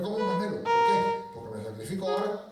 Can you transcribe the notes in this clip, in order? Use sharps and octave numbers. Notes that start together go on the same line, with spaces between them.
B4
A#4
G#4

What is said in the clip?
como un mamelo. ¿Por qué? Porque me sacrifico ahora,